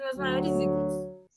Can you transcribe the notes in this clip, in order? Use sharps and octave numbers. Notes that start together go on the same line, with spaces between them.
D2 F#3